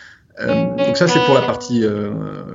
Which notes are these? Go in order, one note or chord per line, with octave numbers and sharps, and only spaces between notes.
C#4
C#4
B3